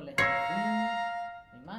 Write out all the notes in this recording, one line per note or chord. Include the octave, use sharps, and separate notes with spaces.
C#5 F5 A#5 E6 A#6 C7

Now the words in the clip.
להבין ממה